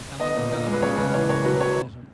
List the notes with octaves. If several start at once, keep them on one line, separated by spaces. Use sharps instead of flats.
B3 D#5
A#2
A#2
G#3
B4
C#3 C#5
C#3 B4
B4
E3 C#5
A#3 C#5
F#3 B4
F#3 C#5